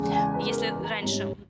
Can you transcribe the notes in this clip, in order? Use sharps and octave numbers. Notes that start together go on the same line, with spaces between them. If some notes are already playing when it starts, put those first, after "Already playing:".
Already playing: E2 C#3 G#3
G#5
B4
A#4
B4
A#5
G#2 G3 C#4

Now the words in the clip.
Если раньше